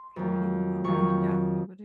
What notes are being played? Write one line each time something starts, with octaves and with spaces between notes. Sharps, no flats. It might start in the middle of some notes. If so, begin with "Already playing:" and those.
Already playing: C6
F2 D#3 F#3
F2 D#3 F#3 C#6